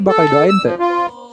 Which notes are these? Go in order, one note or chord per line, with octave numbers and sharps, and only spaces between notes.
A4
E6
F3
F4